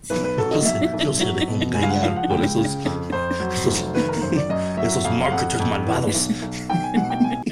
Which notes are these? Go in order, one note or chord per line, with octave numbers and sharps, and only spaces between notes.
B1 B4
B4
F#3 A4
D#5
B1 E5
B1
F#3
B2
C#2 G#5
F5
F#5
F3 F5
F#5
C#2 G5
C#3
F2
F2 C5
F#3
F1
D#3 B4
A#4
F#2 C5
D5
F#2 D#5
F#3 E5
F2 F5
F5
F2 F#5
F2
E3
B1
B1
B1 G5
G#5
B2 F#5
G5
G#5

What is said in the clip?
No, se, no se dejen engañar por esos, esos, esos marketers malvados.